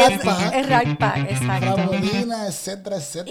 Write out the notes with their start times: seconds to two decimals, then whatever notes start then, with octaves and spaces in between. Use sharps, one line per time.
0.09 G3
0.24 F#3
0.39 F3
0.70 D3
0.85 D3
1.00 C#3
1.16 C#3
1.31 C3
1.41 B2
1.52 C3
1.62 B2
1.77 F3
1.92 G3
2.03 G#3
2.13 G3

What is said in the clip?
Rat Pack, el Rat Pack, exacto. Fran Molina, etcétera, etcétera.